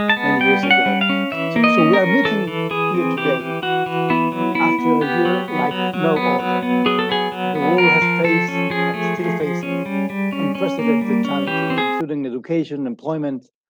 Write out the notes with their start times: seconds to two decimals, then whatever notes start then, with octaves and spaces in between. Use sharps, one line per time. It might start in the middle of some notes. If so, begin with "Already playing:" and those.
Already playing: G#3
0.10 A5
0.17 B3
0.40 G3 G5
0.63 C#4
0.71 F#5
0.86 G3
1.01 F5
1.09 C#4
1.32 E3 E5
1.56 A#3
1.64 D#5
1.78 C#4
1.93 A#4
2.01 C#4
2.25 E3 A4
2.47 E3
2.71 E3 G#4
2.94 C4
3.17 E3 G4
3.40 E3
3.62 E3 F#4
3.86 E3
4.10 B3 E4
4.32 F#3
4.55 B3 E4
4.79 B3
5.01 B3 G4
5.25 F#3
5.48 B3
5.71 F#3
5.94 F#3
6.16 B3
6.39 F#3
6.63 B3
6.86 F#3 G#4
6.99 A4
7.09 B3 G#4
7.32 F#3
7.55 B3
7.78 F3 A#4
8.02 F3
8.24 F3 A4
8.48 C#4
8.70 F3 G#4
8.94 A3
9.17 F3
9.40 F3
9.63 C#4
9.86 G3
10.10 G3
10.32 C#4
10.55 C#4
10.79 A#3
11.01 G3
11.25 C#4
11.47 E3 G4
11.70 C4
11.78 G#4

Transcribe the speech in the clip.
many years ago. So, so we are meeting here today after a year like no other. The world has faced and still facing unprecedented challenges, including education, employment,